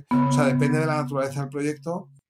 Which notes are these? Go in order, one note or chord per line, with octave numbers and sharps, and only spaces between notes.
C#3 B3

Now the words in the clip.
O sea, depende de la naturaleza del proyecto